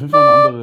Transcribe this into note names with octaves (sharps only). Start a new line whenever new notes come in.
D5